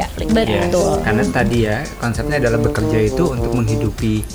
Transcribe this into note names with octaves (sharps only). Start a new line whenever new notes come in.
D#3
F3
G3
G#3
A#2
D3
D3
D#3
C3
A#2
D3